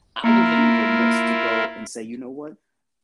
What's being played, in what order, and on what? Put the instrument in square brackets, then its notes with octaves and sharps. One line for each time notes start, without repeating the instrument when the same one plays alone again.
[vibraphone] A#3 [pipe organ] E4 F4 A#4